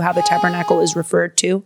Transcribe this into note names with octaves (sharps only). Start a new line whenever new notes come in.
G#4 G#5